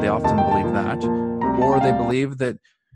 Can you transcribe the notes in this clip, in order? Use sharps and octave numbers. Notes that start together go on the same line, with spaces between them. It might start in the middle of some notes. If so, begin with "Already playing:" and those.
Already playing: F2 C3 D#3 A#3
F2 C3 D#3 A#3 A5
G5
A5
A#2 F3 A#3
A#2 F3 A#3
D2 C3 G3 A#5
A5
G5
D2 C3 G3 F5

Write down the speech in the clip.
They often believe that. Or they believe that